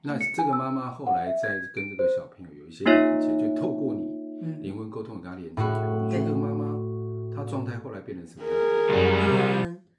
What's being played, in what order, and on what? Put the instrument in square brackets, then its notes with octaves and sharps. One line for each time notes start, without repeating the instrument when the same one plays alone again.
[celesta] C#7
G#5
E6
F#5
E5
G#6
D7
C5
[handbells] A#3 D#4 F4 C#5 E5
[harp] A2 F#4
[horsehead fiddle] G#4 A#4
[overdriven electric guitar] C2 G3 [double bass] F#2
[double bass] C3